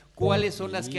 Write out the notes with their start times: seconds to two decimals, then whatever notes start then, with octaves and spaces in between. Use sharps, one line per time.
0.20 G#2 D#3 G#3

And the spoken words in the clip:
cuáles son sí. las que